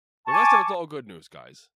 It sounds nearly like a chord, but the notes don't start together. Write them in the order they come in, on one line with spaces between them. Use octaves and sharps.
A5 C#6 G#5 D6